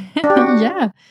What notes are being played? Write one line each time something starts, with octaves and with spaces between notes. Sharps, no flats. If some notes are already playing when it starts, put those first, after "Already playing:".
D4
G4
F#4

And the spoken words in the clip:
yeah.